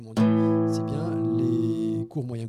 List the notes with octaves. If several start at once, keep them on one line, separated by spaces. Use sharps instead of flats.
A2 E3